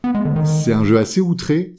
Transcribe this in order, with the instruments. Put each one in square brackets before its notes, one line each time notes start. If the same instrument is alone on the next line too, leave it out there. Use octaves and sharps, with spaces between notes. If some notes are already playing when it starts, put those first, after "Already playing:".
[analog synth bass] B3
G#3
D3
D#3